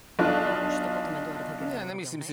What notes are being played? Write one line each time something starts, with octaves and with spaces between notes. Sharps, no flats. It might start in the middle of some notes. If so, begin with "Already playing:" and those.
B1 D4 D#4 F4 F#6